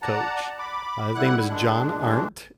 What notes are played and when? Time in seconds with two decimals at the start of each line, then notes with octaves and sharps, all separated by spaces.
0.02 D5 F#5 A5 A#5
0.59 B5 D6
1.15 D3 G3 E4 F#5 F#6
1.49 A#2 G#3 D4
1.99 D#2 D3 E3 G#3 D4